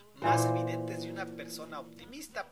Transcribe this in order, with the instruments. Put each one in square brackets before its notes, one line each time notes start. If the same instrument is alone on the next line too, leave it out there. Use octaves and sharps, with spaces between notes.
[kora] A#2 E3 C5